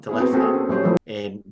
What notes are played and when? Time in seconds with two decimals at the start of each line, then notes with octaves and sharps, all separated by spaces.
0.09 B3 E4 G#4
0.20 C4 F#4 B4
0.33 A#3 C4 F#4 G#4 A4
0.54 C#4
0.69 F#3 G3 A3 C5 C#5
0.83 E3 F3 G3 G#3 E4 A4